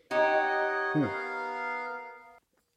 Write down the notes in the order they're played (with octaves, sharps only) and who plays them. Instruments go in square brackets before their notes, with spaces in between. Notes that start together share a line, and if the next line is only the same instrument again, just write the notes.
[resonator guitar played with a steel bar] D#4 G4 [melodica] C#5 D#5 F#5
[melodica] B3 A#4 F5